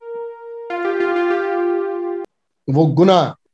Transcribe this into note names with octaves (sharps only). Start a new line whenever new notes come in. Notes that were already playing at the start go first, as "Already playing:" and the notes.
Already playing: A#4
F4
G4
F4
F4
G4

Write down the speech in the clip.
वो गुना